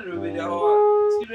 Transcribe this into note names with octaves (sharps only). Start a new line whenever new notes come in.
G2
G#4